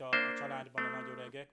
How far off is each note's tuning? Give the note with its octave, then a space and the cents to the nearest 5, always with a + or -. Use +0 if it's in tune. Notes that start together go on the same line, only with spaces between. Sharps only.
A#3 +0 D4 +0 C5 +0
A3 +15 C4 -40